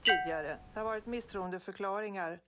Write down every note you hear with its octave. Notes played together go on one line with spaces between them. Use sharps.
F#5 G6 B6 F7 F#7